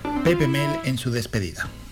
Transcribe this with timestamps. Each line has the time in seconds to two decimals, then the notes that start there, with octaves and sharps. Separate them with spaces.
0.05 D4
0.16 C4
0.28 F4
0.39 E4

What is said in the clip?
Pepe Mel en su despedida.